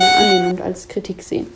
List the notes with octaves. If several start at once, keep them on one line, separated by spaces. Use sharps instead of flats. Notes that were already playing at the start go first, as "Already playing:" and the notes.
Already playing: F#5